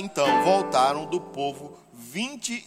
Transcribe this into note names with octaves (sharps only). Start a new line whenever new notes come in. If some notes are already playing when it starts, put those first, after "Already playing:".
F2 G3 D4 A4 B4 A5